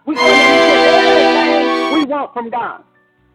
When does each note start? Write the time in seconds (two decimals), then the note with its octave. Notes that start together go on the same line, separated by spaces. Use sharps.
0.17 B3 E4 G4 C6
1.69 C#6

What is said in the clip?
We go in there and request everything we want from God.